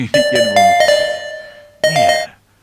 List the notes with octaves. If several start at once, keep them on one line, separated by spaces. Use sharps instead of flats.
D5
D5
F5
D#5
D5
D#5
F5
D#5